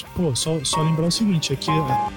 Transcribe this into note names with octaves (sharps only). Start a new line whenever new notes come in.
A#5 C#6
G#5 C6
G#5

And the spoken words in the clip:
Pô, só, só lembrar o seguinte, é que,